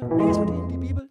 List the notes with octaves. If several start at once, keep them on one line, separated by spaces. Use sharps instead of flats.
B2
E3
G#3
F2